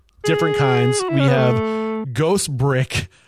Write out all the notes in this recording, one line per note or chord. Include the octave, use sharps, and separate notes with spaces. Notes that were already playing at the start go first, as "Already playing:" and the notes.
G#4
F#4
E4
C#4
B3
A3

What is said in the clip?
different kinds. We have ghost brick,